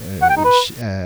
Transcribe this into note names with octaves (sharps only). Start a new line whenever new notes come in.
F#5
G5
D#4
B4